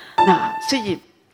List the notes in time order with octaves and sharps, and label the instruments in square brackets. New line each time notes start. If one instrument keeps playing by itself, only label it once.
[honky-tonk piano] A5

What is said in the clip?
那所以。